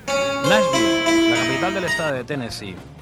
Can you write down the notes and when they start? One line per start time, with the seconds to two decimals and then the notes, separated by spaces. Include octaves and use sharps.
0.08 C#4
0.44 C5
0.73 E4
1.06 E4
1.35 D#4
1.88 A#5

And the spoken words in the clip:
Nashville, la capital del estado de Tennessee,